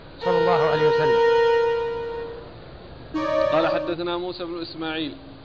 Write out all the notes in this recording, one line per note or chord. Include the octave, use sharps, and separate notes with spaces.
A#4 B4
D#4 C#5 D5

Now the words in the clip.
صلى الله عليه وسلم. قال حدثنا موسى بن إسماعيل.